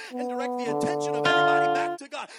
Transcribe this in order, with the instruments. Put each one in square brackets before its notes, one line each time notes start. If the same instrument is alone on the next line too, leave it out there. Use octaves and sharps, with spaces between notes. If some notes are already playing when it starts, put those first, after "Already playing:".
[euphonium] B3
D3
[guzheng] F4